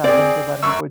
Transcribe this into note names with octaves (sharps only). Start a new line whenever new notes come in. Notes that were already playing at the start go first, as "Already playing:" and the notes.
C4 G#4 D5
F#2 C#6 E6